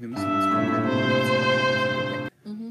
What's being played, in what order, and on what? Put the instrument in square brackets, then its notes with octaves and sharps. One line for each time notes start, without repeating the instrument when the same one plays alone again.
[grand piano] G2 [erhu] E5
[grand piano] A2
A#2
A2
[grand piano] C3 [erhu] C5